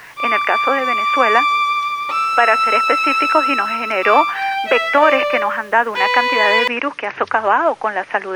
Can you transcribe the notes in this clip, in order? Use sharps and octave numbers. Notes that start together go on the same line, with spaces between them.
D6
D6
D6
E6
D6
G5
E5
D5
B4